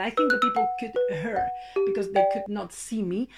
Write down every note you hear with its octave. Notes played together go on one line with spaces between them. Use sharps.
B4 E6
F#6
E6
F#5
B4
F#5
G4
D5 G5